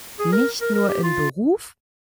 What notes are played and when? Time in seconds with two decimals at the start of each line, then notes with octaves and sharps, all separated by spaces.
0.19 G#4
0.32 A#4
0.61 A#4
0.75 A#4
0.89 G4
1.03 F4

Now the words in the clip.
nicht nur im Beruf,